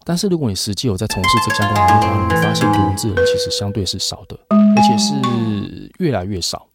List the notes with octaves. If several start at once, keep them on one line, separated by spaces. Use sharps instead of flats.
A5
C6
A5
C#5
F4
G#3
A2
C4
E3
G5
G#2
B5
B4
G#3
G#5
C#6